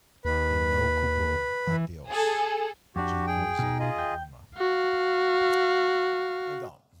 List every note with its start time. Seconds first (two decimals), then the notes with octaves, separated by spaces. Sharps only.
0.25 D#2 B4
1.67 E3
2.10 G#4 A4
2.96 F2 D4 F#4 G4
3.27 G#4 G5
3.59 B2 D#4
3.79 F4 G#4 D#5
3.98 G5
4.58 F#4 F5